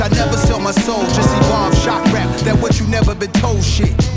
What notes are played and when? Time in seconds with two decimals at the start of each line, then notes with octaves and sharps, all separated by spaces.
0.13 D#4
0.18 C#3 D4
0.40 F#3
0.59 G3
0.81 A#3
1.00 B2 C4
1.21 G3 C4
1.41 C#3 D4
1.62 E3
1.83 E3 D4
2.03 B3
2.23 B2
2.45 B2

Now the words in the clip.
I never sell my soul, just evolve shock rap. That what you never been told shit.